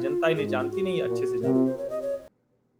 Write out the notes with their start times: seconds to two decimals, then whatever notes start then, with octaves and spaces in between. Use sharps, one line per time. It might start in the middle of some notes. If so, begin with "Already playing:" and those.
Already playing: F4
0.35 G#2 G#4
0.47 F4
0.59 F4
0.71 F#4
1.07 A#2
1.42 C3 A#4
1.54 F4
1.66 C5
1.78 C#5
1.90 D#5
2.02 C#5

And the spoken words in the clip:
जनता इन्हें जानती नहीं, अच्छे से जानती